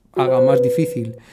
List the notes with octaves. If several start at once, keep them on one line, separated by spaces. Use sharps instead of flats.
F#4
C5
C5
B4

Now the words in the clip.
haga más difícil